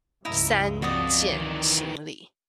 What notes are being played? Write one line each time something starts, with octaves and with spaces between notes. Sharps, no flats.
C#2 G2 F3 E4 D#5 A#5
F2 F#4 D5 D#6
D#3 E3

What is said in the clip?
三件行李